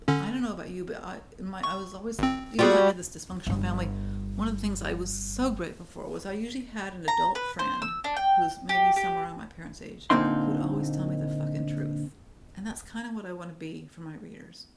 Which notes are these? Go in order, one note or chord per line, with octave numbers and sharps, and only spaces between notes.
D3 C#4
C#6
G#1 C4
G3 F4 F#4 G#4
G1 G3
A#5
B4
C5
E6
D4
G5
G4
G4
A#2 D3 A#3 C4 D#4 C6